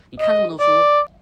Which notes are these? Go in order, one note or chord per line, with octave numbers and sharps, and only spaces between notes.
D#5
D5